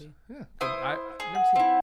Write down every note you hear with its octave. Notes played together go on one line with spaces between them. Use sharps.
E4 C5 D#6
G#4
F#5
C4 E4